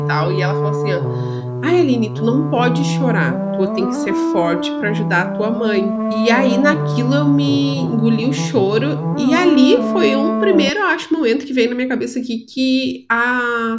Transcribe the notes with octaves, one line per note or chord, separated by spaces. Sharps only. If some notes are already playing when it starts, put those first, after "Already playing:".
Already playing: D3
B2
B2
D3
E3
G3
A3
B3
D4
E4
D4
E3
G3
A3
A3
G3
G3
G3
D3
B2
D3
E3
D3
E3
D3
E3
B2
D3
E3
D4
B3
D4
A3
G3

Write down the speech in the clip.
tal, e ela falou assim, ó, Ai, Aline, tu não pode chorar. Tu tem que ser forte para ajudar a tua mãe. E aí, naquilo, eu me engoli o choro. E ali foi um primeiro, acho, momento que veio na minha cabeça aqui que a